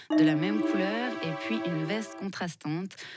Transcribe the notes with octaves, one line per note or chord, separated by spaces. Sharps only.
D#4 E4 G4 C#5 E5